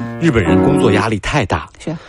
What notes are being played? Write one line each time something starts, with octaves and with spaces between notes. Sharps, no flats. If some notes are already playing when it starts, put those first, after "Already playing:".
Already playing: A#2
F#2 D#3 F#3 C#4